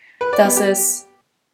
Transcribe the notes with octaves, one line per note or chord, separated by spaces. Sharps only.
B4
D5
B3
G4